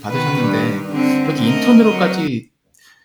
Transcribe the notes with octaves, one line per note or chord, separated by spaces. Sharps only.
B2 D#3 B4
G2
D3 C4
A3 A#4 D#5
F#3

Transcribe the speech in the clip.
받으셨는데 여기 인턴으로까지